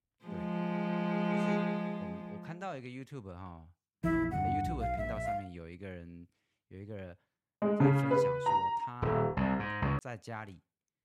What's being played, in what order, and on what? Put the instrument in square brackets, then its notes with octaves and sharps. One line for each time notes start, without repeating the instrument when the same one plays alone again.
[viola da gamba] F3 G#3
[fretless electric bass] F1 A#1 E3 [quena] E4
[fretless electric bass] E2 G2 D3 [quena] F#5
[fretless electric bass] B1
[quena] F5
[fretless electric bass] A#1 [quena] E5
[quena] F5
[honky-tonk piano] G#3
C#3
B4
A#5
[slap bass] D#1
C2
G#2
C#2